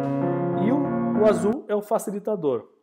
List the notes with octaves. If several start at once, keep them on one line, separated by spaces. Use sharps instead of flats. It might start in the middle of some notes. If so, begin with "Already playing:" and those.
Already playing: C#3 B3
F3
C#3
D#2
G1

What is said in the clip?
E o, o azul é o facilitador.